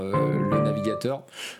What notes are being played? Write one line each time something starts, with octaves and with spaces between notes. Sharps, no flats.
D3 C5 C6
G3
D3 D5 D6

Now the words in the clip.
euh, le navigateur,